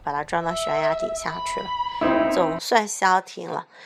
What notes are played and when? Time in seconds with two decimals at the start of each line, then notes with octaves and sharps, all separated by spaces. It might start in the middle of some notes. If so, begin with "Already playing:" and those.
0.39 E5
1.28 B5
2.01 C4 D#4 E4